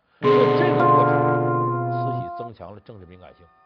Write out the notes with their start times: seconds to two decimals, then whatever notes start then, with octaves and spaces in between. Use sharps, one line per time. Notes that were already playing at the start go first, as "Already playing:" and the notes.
0.24 B2 D3 C4 G#4 C6
0.79 F4